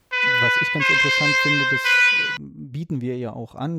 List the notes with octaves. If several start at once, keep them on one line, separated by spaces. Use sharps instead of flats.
B4
C5
B4